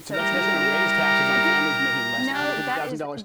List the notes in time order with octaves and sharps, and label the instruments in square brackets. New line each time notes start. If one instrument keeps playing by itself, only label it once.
[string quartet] G3 E4 G4 [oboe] A#4 [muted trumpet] A#5
[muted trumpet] D4 [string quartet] G4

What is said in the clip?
So, so that's, that's going to raise taxes on he, families making less no, than $150,000.